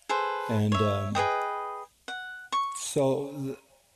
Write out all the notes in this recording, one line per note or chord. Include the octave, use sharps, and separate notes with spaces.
G#4 A4 B4 C5
C#5 E5
G#4 B4 D#5 G5
F#5
C#6